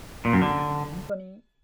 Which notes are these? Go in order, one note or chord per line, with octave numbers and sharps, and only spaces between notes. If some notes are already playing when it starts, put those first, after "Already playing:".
A#2
F#2
D3